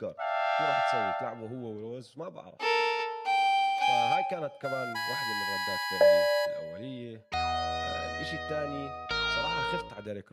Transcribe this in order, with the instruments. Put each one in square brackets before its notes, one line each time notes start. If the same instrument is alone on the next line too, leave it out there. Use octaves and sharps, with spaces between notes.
[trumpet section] D5 E5 F5 G5 A5
[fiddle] A4 A#4
G5
G5 G#5
[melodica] F5
G#5 B5
[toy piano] D5
[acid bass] E2 [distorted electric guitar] D#5 [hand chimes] F#5
[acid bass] A1 [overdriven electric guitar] A#4